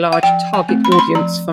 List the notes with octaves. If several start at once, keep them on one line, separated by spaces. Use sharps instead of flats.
F#5
F3 G5
G#5
A3 C4
B5
C6
B5
F3 A#5